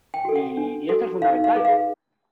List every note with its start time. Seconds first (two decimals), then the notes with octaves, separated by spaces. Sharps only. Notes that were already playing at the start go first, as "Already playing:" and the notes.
0.14 G5
0.25 F#4 A4
0.36 F#5
0.57 D4
0.89 F#4 A4
1.22 D#4 F5
1.44 F5
1.55 G#4 B4
1.65 F5